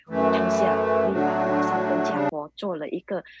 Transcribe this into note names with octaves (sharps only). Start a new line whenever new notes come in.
F#2 E3 A3
A2 F#3 A3 D4 F#4
C#3 G3 D4